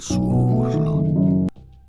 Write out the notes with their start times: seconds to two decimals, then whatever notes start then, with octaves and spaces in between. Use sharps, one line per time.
0.10 B1
0.30 B2
0.51 A3
0.73 D#3
0.94 F#1
1.16 F#2